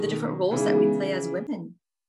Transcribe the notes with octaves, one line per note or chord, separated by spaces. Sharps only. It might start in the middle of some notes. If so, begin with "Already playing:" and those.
Already playing: B2 D#3
C#3 E3 G#3 B3 D#4 G#4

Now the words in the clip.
the different roles that we play as women,